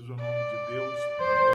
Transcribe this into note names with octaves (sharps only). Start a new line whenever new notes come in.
D5
C5